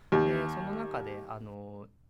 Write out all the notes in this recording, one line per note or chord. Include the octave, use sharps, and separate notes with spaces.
D#2